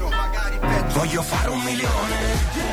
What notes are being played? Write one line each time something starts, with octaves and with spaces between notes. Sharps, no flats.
A#5 E6 A6 G7
F6
F1 B1 G#2 C#3
D2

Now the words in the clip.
Voglio fare un milione,